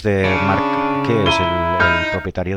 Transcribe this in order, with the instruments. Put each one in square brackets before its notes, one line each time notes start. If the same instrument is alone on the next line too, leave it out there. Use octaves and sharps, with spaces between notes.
[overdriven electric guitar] C#3 [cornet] D4
[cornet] E4 [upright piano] A#5 D#7 G7
[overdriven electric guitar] D#4 [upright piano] F6 G6